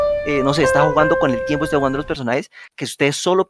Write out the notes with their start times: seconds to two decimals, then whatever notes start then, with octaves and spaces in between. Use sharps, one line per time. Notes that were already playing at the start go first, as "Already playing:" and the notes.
Already playing: D5
0.63 C5
0.81 B4
0.99 C5